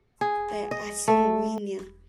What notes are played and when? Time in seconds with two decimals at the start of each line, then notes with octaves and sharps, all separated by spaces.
0.21 G#4
0.71 D#5
1.08 A3